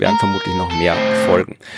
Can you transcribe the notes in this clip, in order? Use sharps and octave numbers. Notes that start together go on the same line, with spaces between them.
A#4
A4
A2 C4